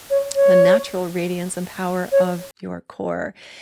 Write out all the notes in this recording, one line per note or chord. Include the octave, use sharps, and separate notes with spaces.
C#5
C#5
C#5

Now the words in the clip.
the natural radiance and power of your core.